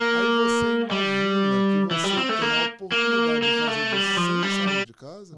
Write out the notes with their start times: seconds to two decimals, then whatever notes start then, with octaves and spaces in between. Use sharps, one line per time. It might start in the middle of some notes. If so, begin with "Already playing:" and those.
Already playing: A#3
0.91 G3
1.91 E3
2.04 G3
2.17 C4
2.29 A3
2.42 A#3
2.92 A#3
3.42 A#3
3.67 A3
3.92 G3
4.17 F3
4.42 G3
4.67 G3